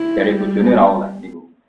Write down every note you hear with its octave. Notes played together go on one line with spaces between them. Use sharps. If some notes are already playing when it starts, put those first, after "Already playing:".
Already playing: E4
G3